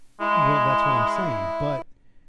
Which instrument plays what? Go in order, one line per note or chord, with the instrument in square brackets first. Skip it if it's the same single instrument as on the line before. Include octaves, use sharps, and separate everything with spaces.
[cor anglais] G#3 [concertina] E4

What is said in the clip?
Well, that's what I'm saying. But